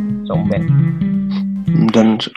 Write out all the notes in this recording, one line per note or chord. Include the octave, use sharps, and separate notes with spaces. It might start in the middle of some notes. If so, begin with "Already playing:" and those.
Already playing: G#3
E3
G3
E3
C#3
E3
G3
E3